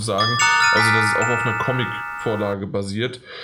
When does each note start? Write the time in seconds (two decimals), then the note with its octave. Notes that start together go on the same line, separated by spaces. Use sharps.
0.18 D6 A6
0.39 A#5 D#6 F#6 A6 C#7 F7
0.60 F6 A6 D#7
0.77 G#5 B6
1.22 E7